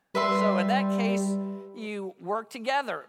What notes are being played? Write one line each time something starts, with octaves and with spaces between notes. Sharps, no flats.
G3 B4 E5 C6